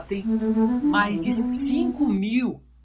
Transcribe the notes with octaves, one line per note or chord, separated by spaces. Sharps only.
A3
A3
A3
B3
D4
F#3
E3
B3
A3
B3
C#4
B3
D4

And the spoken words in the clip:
tem mais de 5 mil